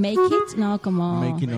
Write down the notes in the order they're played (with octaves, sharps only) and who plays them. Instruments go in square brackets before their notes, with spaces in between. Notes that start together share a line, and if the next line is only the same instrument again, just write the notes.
[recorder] F#4
G#4